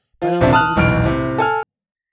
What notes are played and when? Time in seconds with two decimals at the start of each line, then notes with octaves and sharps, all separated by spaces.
0.22 F3 F4
0.41 D#1 C3 F3 C4 D4 E5
0.53 A5 D#6 F6 F#6
0.76 D#1 B1 E2 F6 D7
1.04 A2 C3
1.38 A4 G#5 F6